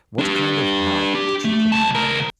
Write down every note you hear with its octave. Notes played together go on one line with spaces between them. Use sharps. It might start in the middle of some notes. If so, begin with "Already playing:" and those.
D4 G4
G4
A3
C2 A5
C#2 A#4